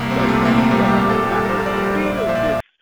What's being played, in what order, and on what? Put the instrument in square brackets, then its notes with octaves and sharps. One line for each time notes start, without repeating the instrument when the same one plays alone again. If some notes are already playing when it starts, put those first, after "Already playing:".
Already playing: [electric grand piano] C2 A#3
C4
A#2 G3
A3
C2 A#3
C4
A#2 G3 C4
G4
A#1 G4
A4
A#2 G3 G4
A4
A#4
A#1 C5
D5
A#2 G3
C5
A#1
D5
E5
A#2 F3 C5
D5